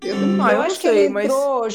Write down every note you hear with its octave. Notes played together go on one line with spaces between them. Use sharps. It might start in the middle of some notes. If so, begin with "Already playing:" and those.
G4
F2 D3 G3 A4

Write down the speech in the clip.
Eu também ah, eu, acho sei, que ele entrou mas...